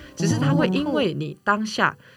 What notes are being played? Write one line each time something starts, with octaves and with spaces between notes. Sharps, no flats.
E3
A2
D3
E3
F#3